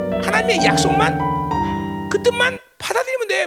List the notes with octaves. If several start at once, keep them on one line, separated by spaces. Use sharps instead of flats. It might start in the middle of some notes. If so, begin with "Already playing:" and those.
Already playing: G2 F#3 B3 A#4 D5
E5
F#5
E2 D3 A#3 C#4 G5
F#5
G5
B5
G2 E3 G3 A#5